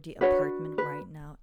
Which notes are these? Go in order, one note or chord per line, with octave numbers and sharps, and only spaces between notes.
D4 F#4 B4 C#5
B4